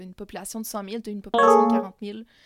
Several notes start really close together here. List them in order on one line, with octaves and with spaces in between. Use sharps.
A#3 C#5 A4 G#4